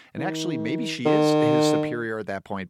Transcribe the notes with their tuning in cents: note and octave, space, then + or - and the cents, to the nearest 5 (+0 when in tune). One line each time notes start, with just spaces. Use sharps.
D#3 +40
D#3 -40